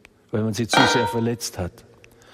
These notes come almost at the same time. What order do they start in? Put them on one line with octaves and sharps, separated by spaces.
G5 A#4 B4